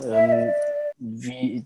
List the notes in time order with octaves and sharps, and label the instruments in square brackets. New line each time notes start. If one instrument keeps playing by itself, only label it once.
[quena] E5
E5
D5